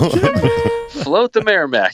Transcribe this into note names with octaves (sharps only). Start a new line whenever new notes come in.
C#5
D#5
A#4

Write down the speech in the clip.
no kidding. Float the Meramec.